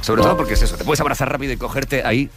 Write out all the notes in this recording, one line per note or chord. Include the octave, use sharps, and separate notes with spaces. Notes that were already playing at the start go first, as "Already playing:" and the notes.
D#4 A4 C5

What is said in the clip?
Sobre ¿no? todo porque es eso. Te puedes abrazar rápido y cogerte ahí.